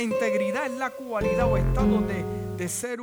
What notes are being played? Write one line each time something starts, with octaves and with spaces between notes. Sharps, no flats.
C5 C#5
F3 A4 C5
F1
G#2 F#3 G#3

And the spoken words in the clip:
integridad es la cualidad o estado de, de ser